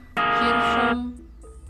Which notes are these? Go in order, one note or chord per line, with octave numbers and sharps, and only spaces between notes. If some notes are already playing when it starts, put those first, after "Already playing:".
A#3 G#4